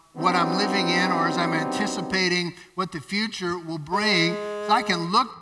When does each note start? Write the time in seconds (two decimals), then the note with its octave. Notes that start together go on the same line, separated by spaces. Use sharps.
0.17 F#3 B3 C4 D4 D#4 G4
3.93 G#3